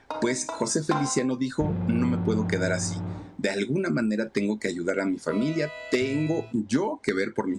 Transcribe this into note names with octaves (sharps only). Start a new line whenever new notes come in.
D#4
E4
C4
A#1 G2 F3
B4 D#5 E5 B5 D#6
A2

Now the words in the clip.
pues José Feliciano dijo, no me puedo quedar así. De alguna manera tengo que ayudar a mi familia, tengo yo que ver por mi